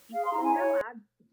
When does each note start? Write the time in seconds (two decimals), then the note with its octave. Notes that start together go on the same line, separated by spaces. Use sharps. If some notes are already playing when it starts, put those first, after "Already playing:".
0.13 G#4 F5
0.24 C6
0.33 E4 A#5
0.44 G#5
0.53 E4 C#5